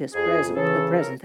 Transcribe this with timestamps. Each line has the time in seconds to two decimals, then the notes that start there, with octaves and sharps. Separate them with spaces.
0.14 F2 G#4
0.55 C#3 E3 A4
0.96 A#4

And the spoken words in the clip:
is pres present